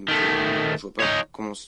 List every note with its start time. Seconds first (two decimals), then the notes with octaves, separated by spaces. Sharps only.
0.09 D#3 A3
1.00 D#4 C#5